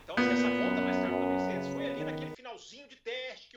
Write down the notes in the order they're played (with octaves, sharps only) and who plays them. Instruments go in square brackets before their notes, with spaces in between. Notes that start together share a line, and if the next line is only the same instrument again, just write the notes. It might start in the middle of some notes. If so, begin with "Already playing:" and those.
[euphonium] A#2 [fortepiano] B3
[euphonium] F#2
F#2
C#3
D#3